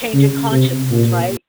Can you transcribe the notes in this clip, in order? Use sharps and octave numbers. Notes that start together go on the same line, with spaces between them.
C#3
C3
A#2